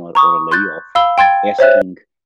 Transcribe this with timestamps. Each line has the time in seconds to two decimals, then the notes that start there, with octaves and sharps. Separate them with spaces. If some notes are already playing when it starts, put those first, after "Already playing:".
0.15 A#5 C#6 D#6
0.51 C6 F#6 G6 A6
0.95 F5 B5 E6 G7
1.18 G5 C6 G#6 A6
1.59 C5 C#5 E5 F#6